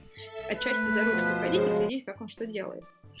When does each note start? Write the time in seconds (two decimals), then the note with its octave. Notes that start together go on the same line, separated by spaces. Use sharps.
0.14 A4 E5
0.56 A3 B4
1.12 B2 F3 C5
1.53 G2 C#3 G#3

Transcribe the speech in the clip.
отчасти за ручку ходить и следить, как он что делает.